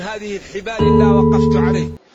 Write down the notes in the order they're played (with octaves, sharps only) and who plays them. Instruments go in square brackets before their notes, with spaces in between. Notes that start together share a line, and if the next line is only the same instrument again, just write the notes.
[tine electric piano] E2 D#3 A#3 G#4 A4 B5